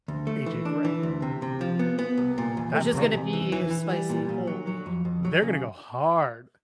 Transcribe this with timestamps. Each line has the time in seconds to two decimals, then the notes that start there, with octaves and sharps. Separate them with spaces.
0.08 D2
0.27 A3
0.46 E3
0.65 D4
0.85 E3
1.03 D2
1.22 C3
1.42 C3
1.61 F3
1.79 B3
1.99 B3
2.18 C2
2.38 A#2
2.57 E2
2.76 C3
2.95 C3
3.13 E2
3.33 E3
3.52 E3
3.70 E3
3.90 G3
4.09 A#2
4.29 A#2
4.47 F#3
4.67 F#3
4.86 F2
5.05 F2
5.25 F#3
5.43 C#3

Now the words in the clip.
AJ Gray. which That is going to be spicy. Holy, they're gonna go hard.